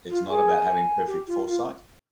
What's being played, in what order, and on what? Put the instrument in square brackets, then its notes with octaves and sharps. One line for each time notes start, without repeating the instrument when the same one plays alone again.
[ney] F4
[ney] G#4 [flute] G#5
[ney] G4
F4
F4